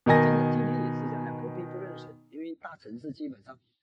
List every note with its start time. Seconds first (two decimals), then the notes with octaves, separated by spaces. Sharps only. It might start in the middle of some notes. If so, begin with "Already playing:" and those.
0.06 B2 D#3 D#4 G#5 A#6